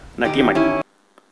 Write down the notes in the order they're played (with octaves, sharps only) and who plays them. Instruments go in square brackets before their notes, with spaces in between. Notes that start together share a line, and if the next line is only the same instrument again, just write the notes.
[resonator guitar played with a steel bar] E2 D#3 D#4 G4
C#4 E4